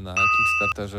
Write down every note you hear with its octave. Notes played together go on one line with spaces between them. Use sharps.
D#6 E7